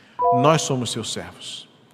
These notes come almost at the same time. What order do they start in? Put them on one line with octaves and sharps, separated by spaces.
B5 B4 F5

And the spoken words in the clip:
Nós somos seus servos.